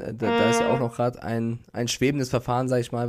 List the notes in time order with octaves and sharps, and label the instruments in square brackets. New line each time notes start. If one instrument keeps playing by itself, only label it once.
[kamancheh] A#3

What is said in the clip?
Äh, da, da, ist ja auch noch gerade ein, ein schwebendes Verfahren, sag ich mal,